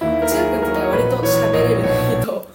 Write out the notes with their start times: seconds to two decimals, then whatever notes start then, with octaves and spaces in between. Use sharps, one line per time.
0.01 D#2 E4
0.22 A#4
0.32 F#3 G#4
0.62 F#3 A#4
0.76 D#5
0.84 C#5
0.92 A#1 B4
1.23 E3 C#5
1.53 A#1 D#5
1.83 B1 C#5